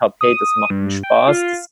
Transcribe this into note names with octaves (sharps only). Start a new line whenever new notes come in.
D#6
G2
G5
F4